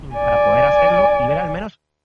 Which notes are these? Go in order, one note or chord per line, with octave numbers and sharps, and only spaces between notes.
D5 G#5